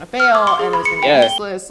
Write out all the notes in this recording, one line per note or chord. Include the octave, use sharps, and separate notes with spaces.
F6
D6
C6
G#4
B5
C#7
G5
G7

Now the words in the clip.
to fail and it was going to Yeah. be useless.